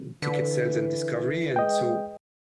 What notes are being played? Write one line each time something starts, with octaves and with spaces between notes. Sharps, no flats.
D3 E3 B4
G#3 D#5 G5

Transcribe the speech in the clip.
ticket sales and discovery. And so,